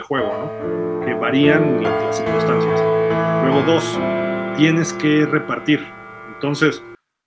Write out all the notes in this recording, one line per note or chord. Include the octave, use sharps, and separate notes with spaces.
A2 D#5
F3 A3 D4
A2
F3 A3 D4
A2 F5
E3 A3
A2
E3 A3
A#2 G#5
G3 C4 E4